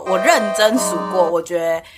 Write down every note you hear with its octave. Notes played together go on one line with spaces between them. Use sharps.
B4 C5 D#5 E5 G5 C#6
F#3 G#3 D#4 D5 C6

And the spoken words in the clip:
我认真数过，我觉得